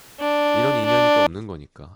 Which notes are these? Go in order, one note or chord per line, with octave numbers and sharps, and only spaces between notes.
D4
D4